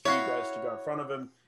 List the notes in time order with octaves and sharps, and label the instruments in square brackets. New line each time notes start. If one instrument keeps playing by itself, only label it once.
[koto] E4 F#4 F5 [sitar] C#5